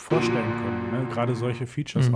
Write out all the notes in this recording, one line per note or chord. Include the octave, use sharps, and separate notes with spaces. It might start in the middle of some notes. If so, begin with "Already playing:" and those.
A#1 A#2 D3 F#4 D7 D#7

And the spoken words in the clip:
vorstellen können, ne? gerade solche Features mhm.